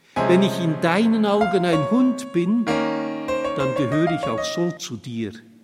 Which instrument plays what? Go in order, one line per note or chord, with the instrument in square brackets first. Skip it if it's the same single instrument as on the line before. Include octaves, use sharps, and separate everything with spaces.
[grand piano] C3 F3 G#3 C#4 G#5
F5
C#5
D#3 A#3 C#4
C5
C#5
C5
C#5
D#5
F5
C#5
D#5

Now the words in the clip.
wenn ich in deinen Augen ein Hund bin, dann gehöre ich auch so zu dir